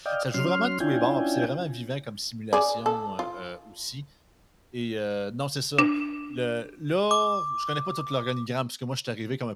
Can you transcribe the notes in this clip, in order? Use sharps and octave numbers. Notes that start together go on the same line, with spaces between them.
D5 D#5 F5 G5
F#3 C#4 C6 F6
C#4 D4 E4 F4 G5 G#5
G#4 D5
A4
F4
D4
D6